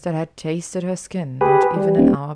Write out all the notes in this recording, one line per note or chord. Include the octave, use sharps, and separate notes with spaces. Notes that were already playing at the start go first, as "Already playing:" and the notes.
G4 G#4 B4
G3
D#1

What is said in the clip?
that had tasted her skin not even an hour